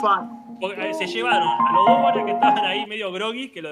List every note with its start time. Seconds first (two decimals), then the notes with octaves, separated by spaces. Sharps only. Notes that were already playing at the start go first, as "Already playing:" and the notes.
Already playing: C4 G#5
0.21 A#3
0.49 A#3
0.77 G#4
1.04 F4
1.32 A#3 G#5
1.46 A#5
1.59 A#3 C6
1.74 A#5
1.87 A#3 F5
2.15 G#4
2.43 C4 G#5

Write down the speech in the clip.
fuck. Porque, eh, Se llevaron a los dos guardias que estaban ahí medio groggy, que lo